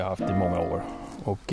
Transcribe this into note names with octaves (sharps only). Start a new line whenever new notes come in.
A#3 C#4 E4 D5 D#5 F5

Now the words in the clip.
haft i många år och